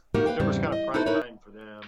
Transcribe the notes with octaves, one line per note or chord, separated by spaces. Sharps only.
A#3 D#4 F#4 G4 A#4
B4 C5 F5 G5
E2 G#2 C#3 G3 C4
D#5
D#4 E4 F#4 A4 B4 C5
D#4 E4 A#4 B4 C#5